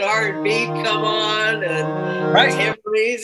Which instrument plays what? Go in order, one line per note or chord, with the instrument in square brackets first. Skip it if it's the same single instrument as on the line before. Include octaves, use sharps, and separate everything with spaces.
[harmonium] C5
D#3 C#5
D#4
D#3
F4
D#3
F4
D#3 F4
F4
D#3
D#3
D#3 C5
C#5
F#3
C#5
C5
D#3
A#4
C4 C5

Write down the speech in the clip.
R&B come on and right. tambourines